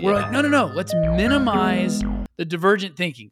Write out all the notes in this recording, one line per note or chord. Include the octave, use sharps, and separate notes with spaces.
G#2 D#6 A6
D#5
B1
F2 G#3 F6 A6
E3 G#3 B3 G#4
G1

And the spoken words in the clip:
we're Yeah. like, no, no, no. Let's minimize the divergent thinking.